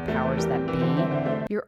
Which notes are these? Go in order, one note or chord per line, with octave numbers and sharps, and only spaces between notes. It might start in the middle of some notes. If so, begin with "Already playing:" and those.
Already playing: E2
A3
E3
G3 G4 A#4
C4
E3
D3 A4 C5
C4 C5 E5
D3 C5 E5
A3 C5 E5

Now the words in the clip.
powers that be, you're